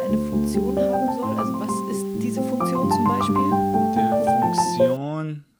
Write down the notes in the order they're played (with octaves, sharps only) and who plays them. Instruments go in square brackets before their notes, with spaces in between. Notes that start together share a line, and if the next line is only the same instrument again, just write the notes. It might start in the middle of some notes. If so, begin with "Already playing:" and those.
Already playing: [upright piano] C5
D2
D2
G3
C4 D5
G5
C4
A5
A2 C6
D6
C4
C6
G3 C6
G3
A2
C4
F3 D6
C6
G2
A5
G2 C6
D6
G2
C6
G2 G5
A3 G5
A3 G5
D5
A3
G5
F3 A5
A5
F3
C5